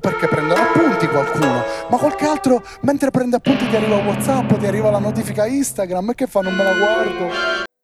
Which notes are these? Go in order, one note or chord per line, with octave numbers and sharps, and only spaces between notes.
F3 A4 A#4
E4 F4
E3 C#5
G4
G2 C3 G#3 A3 D5
A3 F4 F#6
F#4 C5
G3 F4 C#5 D5 E5 F6 G6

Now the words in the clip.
perché prendono appunti qualcuno, ma qualche altro mentre prende appunti ti arriva WhatsApp, ti arriva la notifica Instagram, e che fa? Non me la guardo.